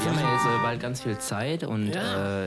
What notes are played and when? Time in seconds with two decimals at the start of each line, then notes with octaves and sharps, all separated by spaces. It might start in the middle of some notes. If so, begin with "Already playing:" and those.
Already playing: G3 D4 G4
0.25 A#5 D6
0.98 C4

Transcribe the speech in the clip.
Wir haben ja jetzt äh, bald ganz viel Zeit und Ja.